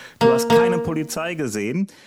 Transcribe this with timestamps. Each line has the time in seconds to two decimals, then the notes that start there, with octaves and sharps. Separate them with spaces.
0.21 A#3
0.50 A#3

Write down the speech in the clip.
Du hast keine Polizei gesehen.